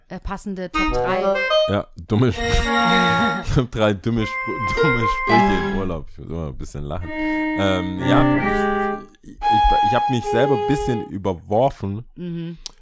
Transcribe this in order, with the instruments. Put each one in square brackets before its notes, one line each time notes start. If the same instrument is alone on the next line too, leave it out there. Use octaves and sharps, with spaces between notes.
[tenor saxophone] D#4
B2
F#3
G3
C5
D#5
[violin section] A#3 A#6
[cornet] C#4
[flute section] C5 C6
[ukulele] A#4
[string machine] G3 G#6 [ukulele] G4 E5 G#5
[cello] D#4
C3 D4
G#3 G4
[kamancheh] G#5
G#4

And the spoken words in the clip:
äh, passende Top 3. Ja, dumme Sprüche. ich habe drei dumme, Sprü dumme Sprüche im Urlaub. Ich muss immer ein bisschen lachen. Ähm, ja, ich, ich habe mich selber ein bisschen überworfen Mhm.